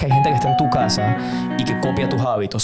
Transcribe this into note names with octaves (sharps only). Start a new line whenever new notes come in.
F#3 G#5
B2
B2 F#5
B2
F#3 D#4
F#3 F#4
C#4
B2 B3
F#3 B3
B2 D#4
F#3 D#4
F#3 C#4
B2 C#4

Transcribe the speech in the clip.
que hay gente que está en tu casa y que copia tus hábitos,